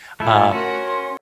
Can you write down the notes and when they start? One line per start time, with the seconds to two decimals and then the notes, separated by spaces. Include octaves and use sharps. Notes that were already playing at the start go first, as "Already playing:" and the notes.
0.20 A2 A3 E4 F4
0.53 C#4 F#4 A#4 C6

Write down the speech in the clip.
Uh,